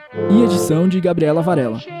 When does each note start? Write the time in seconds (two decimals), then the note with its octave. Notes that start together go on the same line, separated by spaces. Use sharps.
0.15 G#2 F3 A4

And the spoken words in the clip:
e edição de Gabriela Varela.